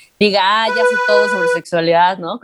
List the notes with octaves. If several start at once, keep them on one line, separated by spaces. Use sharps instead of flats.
B4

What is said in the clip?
diga, ah, ya sé todo sobre sexualidad, ¿no?